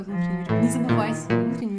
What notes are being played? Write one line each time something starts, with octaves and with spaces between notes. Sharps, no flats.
F3
A2 E3
A#2 D#3
A#2 E3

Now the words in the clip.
внутреннем ребенке, не забывайте о своем внутреннем